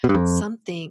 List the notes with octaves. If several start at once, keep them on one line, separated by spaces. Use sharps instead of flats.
B2
G2
F2